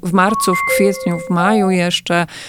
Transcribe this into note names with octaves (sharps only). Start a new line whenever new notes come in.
C#6
C7
C5
F#5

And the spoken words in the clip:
w marcu, w kwietniu, w maju jeszcze